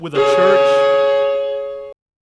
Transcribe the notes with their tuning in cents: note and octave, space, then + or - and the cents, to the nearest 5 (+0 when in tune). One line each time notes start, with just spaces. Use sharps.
G#4 +25 C#5 +0